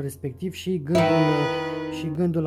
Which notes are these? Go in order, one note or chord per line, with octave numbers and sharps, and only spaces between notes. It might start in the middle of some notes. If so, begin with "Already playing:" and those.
D#3 E4 A#4 B4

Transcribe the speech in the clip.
respectiv și gândul, și gândul